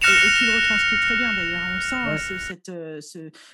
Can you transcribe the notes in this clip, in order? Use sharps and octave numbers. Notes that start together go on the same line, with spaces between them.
F6 F#6 A#6 C#7 E7 F7